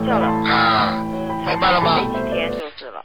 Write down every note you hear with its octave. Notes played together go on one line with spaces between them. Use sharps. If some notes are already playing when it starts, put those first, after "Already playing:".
Already playing: A1 A2 E3 A3
D5 F5
B5
A5 C6
G5 B5
A1 A2 E3 G5 B5
G5 B5
A5 C6
G5 B5
C2 B2 A3 A5 C6
G5 B5
C5 E5
B4 D5